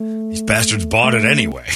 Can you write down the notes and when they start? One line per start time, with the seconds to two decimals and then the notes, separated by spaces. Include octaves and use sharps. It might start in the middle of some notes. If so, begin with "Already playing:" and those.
Already playing: A3
1.04 A3